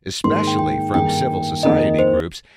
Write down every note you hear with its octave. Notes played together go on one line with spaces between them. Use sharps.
G#2 D#3 A#3 D#4 C6
G5
G5
G2 D#3 A#3 D#4 G#4 G5
F2 D#3 A#3 D#4 G#4 D#5
C5